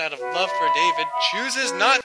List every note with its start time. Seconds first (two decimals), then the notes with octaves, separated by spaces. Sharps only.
0.17 F#4 B4
0.44 D5 E5 B5
0.94 E5 F5
1.11 E5 F#5 B5 D#6
1.30 C6
1.60 C#4 B4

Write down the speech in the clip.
out of love for David, chooses not